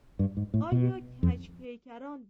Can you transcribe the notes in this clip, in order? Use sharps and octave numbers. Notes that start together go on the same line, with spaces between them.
G2
G#2
A2
B2
F2